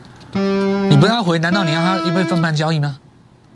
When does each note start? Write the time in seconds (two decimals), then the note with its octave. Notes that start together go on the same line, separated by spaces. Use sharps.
0.35 G3
1.52 E4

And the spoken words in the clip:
你不让它回，难道你要它又被分盘交易吗？